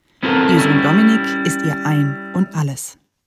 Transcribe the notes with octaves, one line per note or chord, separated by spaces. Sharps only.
B3 C4 E4 F4 A4 A#4
G3 C#4 E4